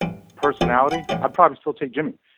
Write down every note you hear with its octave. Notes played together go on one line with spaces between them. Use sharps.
A1 G2
G4
A1 E2 D3 F4 G4 G#5
F#5 G5 B5
A1 A2 D3 G4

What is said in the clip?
personality, I'd probably still take Jimmy